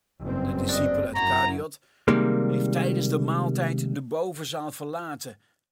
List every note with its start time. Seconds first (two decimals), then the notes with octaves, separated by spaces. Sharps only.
0.22 F#1 G2 C4
0.69 D4 D#5
1.15 F#2 E4 F#4 A#5
2.08 C3 D#3 G3 G#3 A#3